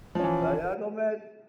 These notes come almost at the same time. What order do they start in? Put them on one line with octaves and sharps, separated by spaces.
F3 C#4 E3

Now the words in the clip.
והיה לומד